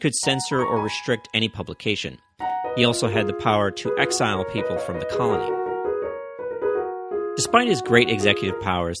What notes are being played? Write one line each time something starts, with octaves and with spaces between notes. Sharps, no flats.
F#5 A#5
B5
A#5 C#6
G#5 B5
F#5 A#5
B4 D#5
F4
A#4
F4 G#4
G#4 B4
F4
F#4
A#4 C#5
B4 D#5
C#5 F5
B4 D#5
G#4 B4
G#4
F#4 A#4
F#4 A#4
F#4 A#4
G#4 B4
A#4 C#5
B4
A#4
G#4 B4
F#4 A#4
F4 G#4
F4
F#4
F#4
F#4
F4 G#4
A#4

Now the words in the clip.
could censor or restrict any publication. He also had the power to exile people from the colony. Despite his great executive powers,